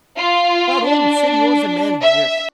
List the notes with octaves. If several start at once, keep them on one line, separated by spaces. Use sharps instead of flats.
F4
D4
E5